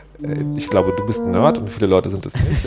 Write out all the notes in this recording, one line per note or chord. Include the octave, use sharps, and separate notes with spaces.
D3
B4
A#3